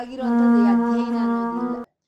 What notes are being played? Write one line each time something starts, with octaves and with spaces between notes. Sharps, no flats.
A#3
B3
A#3
B3